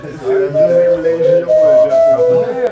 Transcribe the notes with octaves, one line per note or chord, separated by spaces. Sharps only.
G4
D#5
C5
B4
C5
D#5
E5
B4